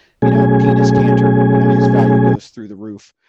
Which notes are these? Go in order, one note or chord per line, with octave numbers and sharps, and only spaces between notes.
B2 F#3 A3 C#4 G#4 G#5